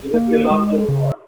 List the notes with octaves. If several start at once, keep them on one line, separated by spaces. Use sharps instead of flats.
A#3
G#3
C#3